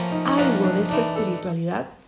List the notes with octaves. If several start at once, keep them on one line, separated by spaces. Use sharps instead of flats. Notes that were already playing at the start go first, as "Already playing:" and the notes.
Already playing: A2 F3 A#3 C#4
D#4
D#4
A2 F3 A#3 C#4 D4
D4
E3 A3 D4 D#4
A4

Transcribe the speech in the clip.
algo de esta espiritualidad